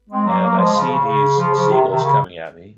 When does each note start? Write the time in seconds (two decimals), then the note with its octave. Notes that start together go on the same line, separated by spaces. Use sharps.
0.10 G#3 C4
0.25 F#3 A#3
0.42 F#3 A#3
0.57 F3 G#3
0.74 C#3 F3
0.90 C#3
1.05 C#3
1.37 C#3 F3
1.53 C#3 F3
1.70 C3 D#3
1.90 C3 D#3
2.02 C#3